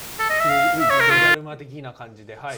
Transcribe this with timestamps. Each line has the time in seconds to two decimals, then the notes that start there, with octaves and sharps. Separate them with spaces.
0.19 A4
0.30 D#5
0.40 E5
0.50 F5
0.80 E5
0.90 C#5
1.00 A#4
1.10 F4